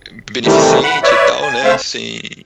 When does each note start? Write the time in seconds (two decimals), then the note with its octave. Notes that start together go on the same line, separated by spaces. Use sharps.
0.45 C3 D#3 E3 G3 A3
0.84 F#5 B5
1.03 B4 C#5 D5 E5
1.42 G#5
1.64 A3 C4 C5 E5 F5